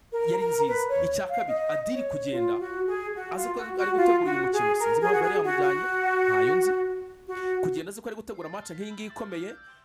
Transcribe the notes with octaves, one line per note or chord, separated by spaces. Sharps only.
A#4
A#4
B4
C#5
F5
D#5
C#5
F4
F#4
G#4
F#4
F4
F#4
F#4
F4
F#4
G#4
A#4
G#4
F#4
G#4
F#4
F#4
F#4